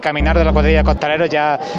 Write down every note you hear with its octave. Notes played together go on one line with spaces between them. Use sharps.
C2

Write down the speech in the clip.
caminar de la cuadrilla de costaleros ya,